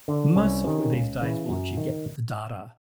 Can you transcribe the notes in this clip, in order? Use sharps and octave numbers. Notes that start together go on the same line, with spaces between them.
D3
C2 C#4
C3 D#3
C#2
C#3 E3
F#2
D#3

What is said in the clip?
Most software these days will let you get the data.